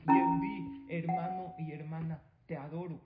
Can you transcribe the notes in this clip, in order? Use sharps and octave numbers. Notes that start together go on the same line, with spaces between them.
C#4 E4 A#5
F#5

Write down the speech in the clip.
Yehudí, hermano y hermana, te adoro.